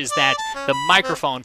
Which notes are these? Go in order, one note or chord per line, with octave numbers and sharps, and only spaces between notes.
D5
A5
C#4
B5
C4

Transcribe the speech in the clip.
is that the microphone